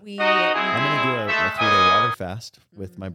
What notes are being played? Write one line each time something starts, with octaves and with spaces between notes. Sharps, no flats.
D#4 F#4 D#5
C4 E4 G#4
G#3 A3 E5
A#3 B3 C#4 D#5 G#5 D#6